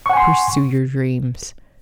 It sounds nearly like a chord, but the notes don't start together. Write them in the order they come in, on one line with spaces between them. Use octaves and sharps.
C#6 F#5 G#5 C6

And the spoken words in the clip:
pursue your dreams,